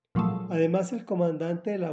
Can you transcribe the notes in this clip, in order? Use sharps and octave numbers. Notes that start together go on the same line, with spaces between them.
A#2 F3 F#3 G#3 A3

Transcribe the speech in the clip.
Además, el comandante de la